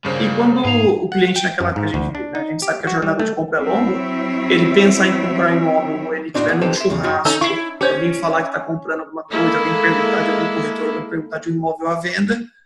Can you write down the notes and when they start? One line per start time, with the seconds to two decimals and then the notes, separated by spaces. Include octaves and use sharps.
0.05 G2 C#3 G3 A#3 C5
0.65 G#2 G#4 F5 A#5
1.12 F#5
1.36 G5
1.60 F#2
1.76 G#2
1.94 D2
2.15 D4
2.35 D#4
2.62 G4
2.87 F#4
3.02 G3
3.20 A3
3.59 F#3 C4 E4 C#5 E5
6.34 D2 A2 D4 D#4 F#4 C6
6.48 A#3 B3 G#4
6.62 C4 D#4 G4 A4 B4 C5
6.77 E5 C6
6.90 E2 C#3
7.03 F#2 D#4 F#4 C#5 C6
7.25 C#4 D#4 A4 E6
7.41 E4 C#6 C7
7.81 C#4 G4 C5 C#5
9.30 G#3 A#3 E4 A4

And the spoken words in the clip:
e quando o cliente, naquela que a gente, né, a gente sabe que a jornada de compra é longa, ele pensar em comprar um imóvel, ou ele tiver num churrasco, alguém falar que está comprando alguma coisa, alguém perguntar de algum corretor, alguém perguntar de um imóvel à venda,